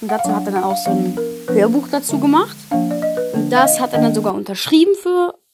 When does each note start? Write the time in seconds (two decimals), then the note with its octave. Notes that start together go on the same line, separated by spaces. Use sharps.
0.09 F#5
0.19 F5
0.25 F#3 D4 F#5
0.56 F#5
0.70 F5
0.86 F3 B3 D4 F5
1.17 A#4
1.48 F3 B3 D4 B4
2.09 D3 F3 G#3
2.71 F3 A#3 D4 F5
2.91 D5
3.02 D#5
3.17 B4
3.34 D3 F3 A#3 D4
3.57 F5
3.64 D#5
3.94 D#3 A#3 D4 D#5